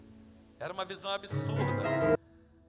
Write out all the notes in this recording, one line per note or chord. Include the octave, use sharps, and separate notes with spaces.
G#2 C#3
B3 C4 F4 C5 G#5 B5
E4 G#4 E5 F5 A#5 C6
D#2 G#3